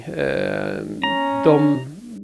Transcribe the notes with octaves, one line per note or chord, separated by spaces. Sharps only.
C#4 A#5